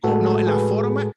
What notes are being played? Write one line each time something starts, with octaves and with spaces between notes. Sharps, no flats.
A2 G#3 F#4 A4
F#4 A4
G#4 B4